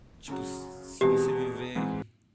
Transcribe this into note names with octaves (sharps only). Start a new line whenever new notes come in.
F#2 C#3 F#3
E2 B2 G#3 C4 G4
G#2 E3 G#3 C4